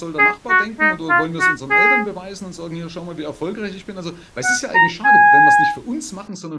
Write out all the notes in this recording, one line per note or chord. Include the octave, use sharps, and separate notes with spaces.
G#4
F#4
D#4
F4
F#4
G#4
F#5
A#5
G#5